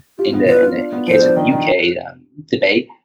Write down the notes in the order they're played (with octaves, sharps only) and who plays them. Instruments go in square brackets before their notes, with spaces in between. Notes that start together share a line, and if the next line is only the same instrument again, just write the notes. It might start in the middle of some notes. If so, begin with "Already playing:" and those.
[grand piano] F4 [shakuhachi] G4
[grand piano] B3
[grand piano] F4 [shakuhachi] B4
[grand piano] F4
D4
B3
[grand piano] F3 [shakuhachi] C5
[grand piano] D4
D#3
D#3